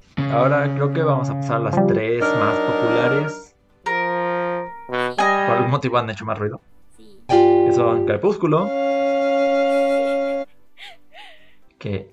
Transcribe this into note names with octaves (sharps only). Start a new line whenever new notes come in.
C#3
F3 G3
F#3 D4 D#4 A#4
F3 A#4
B2
G3 D#5 G#5
G2 F4 G4 D5 G5 G#5
C#4 F5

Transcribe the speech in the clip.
Ahora creo que vamos a pasar a las tres más populares. Sí. Por algún motivo han hecho más ruido. Sí. Que son Crepúsculo. que...